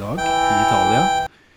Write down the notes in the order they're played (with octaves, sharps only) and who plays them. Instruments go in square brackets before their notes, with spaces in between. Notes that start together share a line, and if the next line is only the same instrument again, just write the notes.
[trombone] E3 [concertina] G5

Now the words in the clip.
dag i Italia.